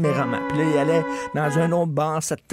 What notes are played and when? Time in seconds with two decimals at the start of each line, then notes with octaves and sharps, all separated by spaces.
0.04 F3 C5 D5
0.18 C#4 B4
1.44 B3 G#4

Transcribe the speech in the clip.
mes romans. Puis là, il allait dans un autre bar, ça